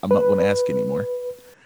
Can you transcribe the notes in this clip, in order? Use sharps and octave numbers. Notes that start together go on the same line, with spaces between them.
B4